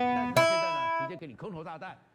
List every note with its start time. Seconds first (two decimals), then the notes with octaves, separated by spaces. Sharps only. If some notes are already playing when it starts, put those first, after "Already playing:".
Already playing: B3
0.37 E4